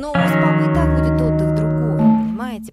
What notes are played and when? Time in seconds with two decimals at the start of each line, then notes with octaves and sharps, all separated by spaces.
0.15 D#3 F3 F#3 C#4
0.73 D2
1.99 A3